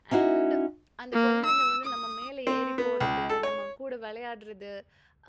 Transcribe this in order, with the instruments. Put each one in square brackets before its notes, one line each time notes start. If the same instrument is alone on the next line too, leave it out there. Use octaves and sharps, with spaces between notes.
[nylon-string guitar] C#4 D#4 E4 F#4
[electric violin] A#3
E6
D#6
[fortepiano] C4
B3
C#2
A4
C#5